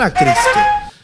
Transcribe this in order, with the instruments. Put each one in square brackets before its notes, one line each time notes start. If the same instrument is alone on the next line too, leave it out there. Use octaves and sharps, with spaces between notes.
[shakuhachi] F#5
F5
A#5
C5
G#5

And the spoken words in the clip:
a Cristo.